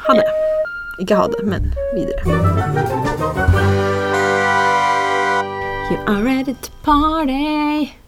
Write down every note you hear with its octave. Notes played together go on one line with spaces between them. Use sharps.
D#5
F6
D#5
A#4
G2
C#5
E3
D3
B4 F5 F#5 B5 C6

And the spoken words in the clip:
Ha det. Ikke ha det, men videre. You are ready to party.